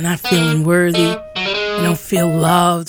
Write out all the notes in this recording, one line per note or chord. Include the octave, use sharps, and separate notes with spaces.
B3
A#3
A3 D#5
F#3
G3
G#3
E5
F#5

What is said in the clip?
not feeling worthy. They don't feel loved